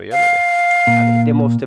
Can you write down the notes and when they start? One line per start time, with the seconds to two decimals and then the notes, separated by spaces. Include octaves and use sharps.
0.12 F5
0.87 A#2